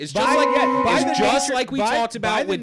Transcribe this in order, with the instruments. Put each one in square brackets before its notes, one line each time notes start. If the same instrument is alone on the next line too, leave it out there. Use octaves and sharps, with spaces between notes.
[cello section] C4 C#4 [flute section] B4 B5 C6
[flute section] F#5 G#5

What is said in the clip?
It's by, just like yeah, by the just nature- like we by- talked about with